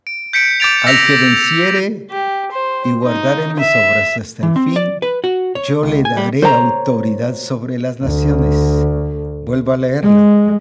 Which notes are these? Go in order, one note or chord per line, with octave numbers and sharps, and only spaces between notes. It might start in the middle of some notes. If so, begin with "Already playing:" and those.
D7
G6 B6 C#7 D7
D6 G6 A6 D7 F7
E6 A#6 B6 C#7 F7
G4
C5
D#4
E5
E3
C4
D5
B4
F#4
C#5
C#2
G#5
G3
C5 C#5 A#5
D2
G#3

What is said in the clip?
Al que venciere y guardare mis obras hasta el fin, yo le daré autoridad sobre las naciones. Vuelvo a leerlo.